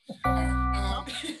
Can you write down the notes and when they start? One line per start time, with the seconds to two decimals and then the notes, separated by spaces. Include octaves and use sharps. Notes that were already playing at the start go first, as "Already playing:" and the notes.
0.24 B1 C4 F#5 D6 B6